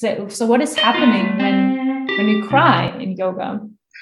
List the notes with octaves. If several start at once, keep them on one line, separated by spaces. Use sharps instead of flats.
D#5
B3 F4
A3
C4
G4
C2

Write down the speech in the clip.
so what is happening when when you cry in yoga?